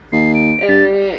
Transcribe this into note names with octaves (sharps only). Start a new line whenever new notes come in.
D#2 C7
D7
G2 A6